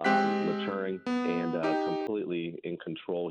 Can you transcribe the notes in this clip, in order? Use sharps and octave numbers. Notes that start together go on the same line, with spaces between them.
G#3 C4 G4 G5 F#6 B6
B3
D#4 G4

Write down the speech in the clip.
um, maturing and uh, completely in control.